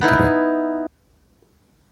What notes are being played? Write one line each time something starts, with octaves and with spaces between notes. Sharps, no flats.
B3 D#4 E4